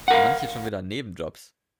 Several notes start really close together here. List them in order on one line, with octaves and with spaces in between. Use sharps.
F#5 A#4 F5